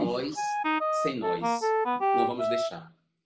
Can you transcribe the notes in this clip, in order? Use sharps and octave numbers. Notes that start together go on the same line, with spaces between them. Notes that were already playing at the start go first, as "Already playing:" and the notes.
G#5
D#4
D#5
A4
A#3
A4
B3
G4
E5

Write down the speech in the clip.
nós sem nós. Não vamos deixar.